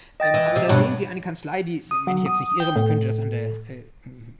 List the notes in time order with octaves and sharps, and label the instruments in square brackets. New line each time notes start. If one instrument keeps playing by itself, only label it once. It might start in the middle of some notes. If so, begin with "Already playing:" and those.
[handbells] D#5 G5 A6
[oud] E3
C3
[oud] G2 B2 [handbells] C#5
[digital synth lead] D#6
F#3
D#6
G5
A2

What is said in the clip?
Ähm, aber da sehen Sie eine Kanzlei, die, wenn ich jetzt nicht irre, man könnte das an der äh,